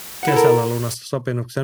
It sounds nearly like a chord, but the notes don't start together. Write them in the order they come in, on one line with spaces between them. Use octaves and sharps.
F#5 E4 A4 A#4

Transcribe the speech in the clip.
kesällä lunasta sopimuksia.